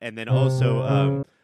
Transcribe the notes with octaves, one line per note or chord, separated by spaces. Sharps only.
C3
C3
C#3